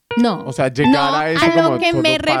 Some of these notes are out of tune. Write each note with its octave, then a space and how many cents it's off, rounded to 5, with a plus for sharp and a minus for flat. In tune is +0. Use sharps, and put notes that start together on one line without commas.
A#4 +35
A5 -5
E4 +20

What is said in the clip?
No. O sea, llegar no, a eso lo como que me pasa.